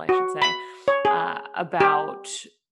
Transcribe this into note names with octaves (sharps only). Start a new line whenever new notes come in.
F#4
B5
C#5
G#4
G4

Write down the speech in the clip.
I should say, uh, about